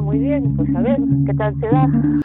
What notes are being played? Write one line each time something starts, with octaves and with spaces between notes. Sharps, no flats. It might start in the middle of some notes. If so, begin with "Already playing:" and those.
Already playing: D2 D3
C#4
C#2 C#3
D4
C#4
A#3
A#3
C#4
D2 C#3
D2 D3 D4
C#4
A#3
D4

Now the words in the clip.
muy bien, pues a ver qué tal se da.